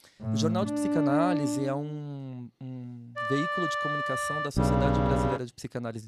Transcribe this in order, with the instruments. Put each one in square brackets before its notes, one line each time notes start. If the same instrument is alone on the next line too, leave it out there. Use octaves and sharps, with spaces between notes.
[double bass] A2
D4
[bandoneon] D5
[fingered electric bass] B1 [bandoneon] G2 C#3 G3